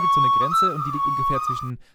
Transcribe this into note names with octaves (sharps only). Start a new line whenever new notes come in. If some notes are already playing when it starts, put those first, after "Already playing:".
Already playing: C#6
D#6
E6
D#6
D6
C#6
D#6
D6